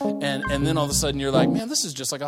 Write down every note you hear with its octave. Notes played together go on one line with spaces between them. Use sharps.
G#3 C#4
B1 C6 G6
C#3
B1
D3 E3 F3 A#3 C4 C#4